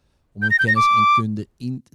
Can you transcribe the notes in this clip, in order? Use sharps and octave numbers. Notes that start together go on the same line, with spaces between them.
G6
A#6
G6
A#6
D6